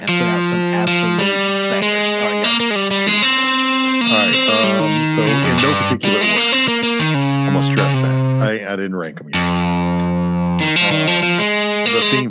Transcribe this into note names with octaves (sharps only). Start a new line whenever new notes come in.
F3
F3
G3
G#3
A#3
A#3
G#3
G3
G3
G#3
C4
A#3
C4
A#3
G3
D#3
C#3
F2
G2
G3
G#3
A#3
C4
A#3
A#3
D#3
C#3
C#3
C3
F2
D#3
F3
D#3
F3
F3
G#3
A#3
G#3